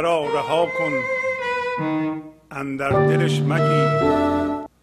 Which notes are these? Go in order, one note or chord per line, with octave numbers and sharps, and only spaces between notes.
A#4
C5
B4
D#3
A2 D3 A#3 G4 D5
A#4 E5
F1 C3 D4 F#4 A4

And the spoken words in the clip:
را رها کن اندر دلش مگیر